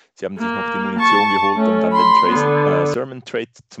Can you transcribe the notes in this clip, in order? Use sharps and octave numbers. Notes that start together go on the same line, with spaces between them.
A#3
A5 C#6
A3 C#4
B5 C6
D3 B3